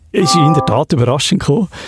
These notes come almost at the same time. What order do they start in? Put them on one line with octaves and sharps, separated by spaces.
G4 C4 E4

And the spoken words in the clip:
ist in der Tat überraschend gekommen.